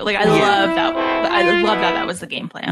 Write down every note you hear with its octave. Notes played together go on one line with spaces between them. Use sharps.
F2 E3 G3 G4
E4
E2 B2 A3 C4 E4
F4
B2 B3 E4